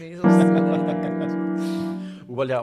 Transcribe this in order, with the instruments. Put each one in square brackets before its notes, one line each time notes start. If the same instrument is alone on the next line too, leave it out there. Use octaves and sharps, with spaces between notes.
[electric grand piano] E3 A#3 [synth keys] F#3 D4